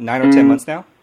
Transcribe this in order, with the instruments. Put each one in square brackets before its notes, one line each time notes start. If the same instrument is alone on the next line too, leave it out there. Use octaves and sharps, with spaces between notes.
[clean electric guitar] C#3